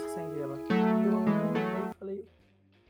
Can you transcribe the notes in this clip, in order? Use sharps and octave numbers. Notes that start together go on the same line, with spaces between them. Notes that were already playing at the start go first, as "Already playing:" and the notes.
Already playing: E4 G#4
F#3 A3
E3 G#3
F#3 A3